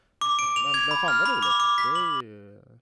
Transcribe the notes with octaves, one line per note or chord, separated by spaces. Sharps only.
D6
D7
F7
G#6
B5
F6
B5
D6
D6
B6
F#7